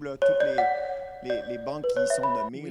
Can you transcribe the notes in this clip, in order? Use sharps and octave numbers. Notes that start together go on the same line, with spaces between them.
C#5
D5
F#5
D5
B4
C#5
E5
B5